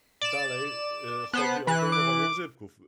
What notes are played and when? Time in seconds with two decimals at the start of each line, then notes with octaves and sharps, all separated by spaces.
0.21 D5 E7
1.33 B3 C5 A5 F#6
1.67 E3 B4 F#6
1.92 D6